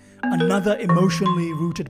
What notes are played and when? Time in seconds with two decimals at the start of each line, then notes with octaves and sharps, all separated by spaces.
0.23 B3
0.40 A#4
0.89 E3
1.26 C6